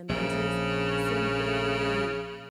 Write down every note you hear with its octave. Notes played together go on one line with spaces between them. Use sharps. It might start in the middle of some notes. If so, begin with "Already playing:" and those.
A#1 C#3